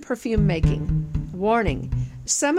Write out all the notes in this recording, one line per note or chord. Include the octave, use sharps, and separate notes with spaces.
D#3
D3
D#3
D3
C3
B2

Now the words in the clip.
perfume making. Warning some